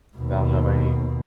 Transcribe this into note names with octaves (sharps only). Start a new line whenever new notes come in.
D#2 B2